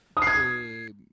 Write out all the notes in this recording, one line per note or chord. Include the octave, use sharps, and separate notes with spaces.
D#6
C7
G#6